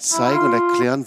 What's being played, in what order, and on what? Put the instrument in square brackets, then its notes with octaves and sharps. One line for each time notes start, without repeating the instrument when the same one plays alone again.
[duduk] E4
E4
F4